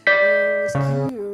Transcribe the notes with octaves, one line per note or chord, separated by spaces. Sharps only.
D5 G6 B6
C#3